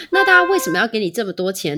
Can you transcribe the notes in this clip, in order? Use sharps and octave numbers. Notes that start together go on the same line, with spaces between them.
C5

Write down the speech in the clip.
那大家为什么要给你这么多钱？